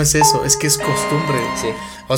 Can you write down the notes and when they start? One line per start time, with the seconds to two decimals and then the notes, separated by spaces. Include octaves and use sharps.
0.21 G#4 A5
0.80 G3 C4 D#5 A#5 C6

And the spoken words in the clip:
es eso, es que es costumbre, güey. Sí. O